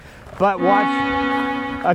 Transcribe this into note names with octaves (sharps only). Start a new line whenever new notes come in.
B3 C#4